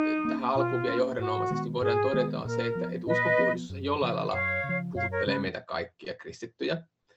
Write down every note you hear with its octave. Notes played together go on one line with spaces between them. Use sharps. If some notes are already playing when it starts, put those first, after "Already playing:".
Already playing: D#4
A#3 C#4
B2 F4
A#3 C#4
G#2 F#4
D#3 G#3 B3
G#2 G#4
D#3 G#3 B3
A#2 A#4
F3 B3
A#2 B4 D#5
F3 B3
F#2
C#3 F3
F#5
F#2 C#5 F5
C#3
F3
F#2 C#5 F5
A#4 C#5
C#3 G#3 C#4 B4